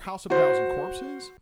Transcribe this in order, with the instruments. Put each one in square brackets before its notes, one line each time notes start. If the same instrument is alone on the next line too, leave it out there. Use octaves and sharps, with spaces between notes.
[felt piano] F#4 C5